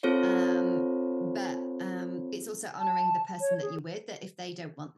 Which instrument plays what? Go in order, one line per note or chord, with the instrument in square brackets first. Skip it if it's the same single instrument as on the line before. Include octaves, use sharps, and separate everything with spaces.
[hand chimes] C4 F4 A4 C5 C#5
[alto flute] A5
C#5
G#4